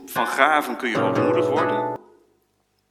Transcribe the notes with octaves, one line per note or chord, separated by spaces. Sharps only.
F#4 C5 D5 G#5
F#2 A#2 C#3 C4 D#4
G#2 B2 A5
E5
D4 G#4 A4 B4 D#5 E5